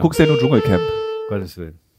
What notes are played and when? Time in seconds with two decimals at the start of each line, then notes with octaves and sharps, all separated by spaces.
0.14 A#4
0.54 A4